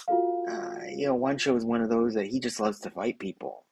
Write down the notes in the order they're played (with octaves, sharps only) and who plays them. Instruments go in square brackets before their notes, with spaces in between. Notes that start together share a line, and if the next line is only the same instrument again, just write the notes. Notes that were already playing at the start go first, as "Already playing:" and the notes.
[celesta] F4 F#4 A4 F5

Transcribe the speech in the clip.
uh, you know, Juancho is one of those that he just loves to fight people,